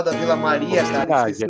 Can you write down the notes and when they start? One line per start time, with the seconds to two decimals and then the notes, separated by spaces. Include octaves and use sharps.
0.11 A#2 G#3 D#4 G#4
0.78 A#2 E3 A#3 E4 G#4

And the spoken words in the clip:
da Vila Maria, Oficina, cara?